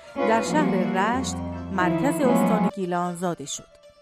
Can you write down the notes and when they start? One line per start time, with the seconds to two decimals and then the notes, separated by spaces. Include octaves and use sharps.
0.16 C#4 D#4 F4 B4
0.46 F3 G3 A#3 F#4
1.12 F2
1.75 D#3 F3 E4
2.21 F3 F#3 G#3 A3 B3 C#4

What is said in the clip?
در شهر رشت مرکز استان گیلان زاده شد.